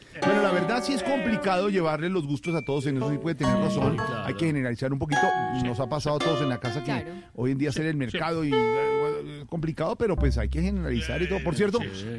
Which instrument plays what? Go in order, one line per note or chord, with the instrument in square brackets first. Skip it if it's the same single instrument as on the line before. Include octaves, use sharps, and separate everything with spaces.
[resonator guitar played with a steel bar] F#3 G3 C#4 D4
[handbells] D7
[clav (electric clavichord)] A3 C#4
[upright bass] G3 E4 [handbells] D#5 C#6 [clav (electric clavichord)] F#5 A#5
[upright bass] A2 F#3 [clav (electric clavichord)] G#3 A3 G4
[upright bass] C#3 [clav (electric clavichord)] A3 A#3 A4 [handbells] C#6 G#6
[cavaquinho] F#4 G#5
F4 D5 D#5
F4
[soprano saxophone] A4
[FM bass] C2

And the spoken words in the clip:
Bueno, la verdad sí es complicado llevarle los gustos a todos, en eso sí puede tener Sí, razón. claro. Hay que generalizar un poquito. Nos ha pasado a todos en la casa que Claro. hoy en día hacer el mercado y eh, bueno, es complicado, pero pues hay que generalizar y todo. Por cierto, Sí.